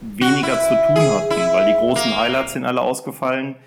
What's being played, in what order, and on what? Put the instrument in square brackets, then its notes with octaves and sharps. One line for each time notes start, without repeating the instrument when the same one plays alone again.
[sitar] F#4
E4
G#4
E4
A#3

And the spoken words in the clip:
weniger zu tun hatten, weil die großen Highlights sind alle ausgefallen.